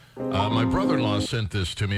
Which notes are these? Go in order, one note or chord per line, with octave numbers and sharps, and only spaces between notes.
C3 G#3 C4
A#5
C3 F3 C4 C6
G#2 D#3 G#3 C4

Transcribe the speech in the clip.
Uh, my brother-in-law sent this to me.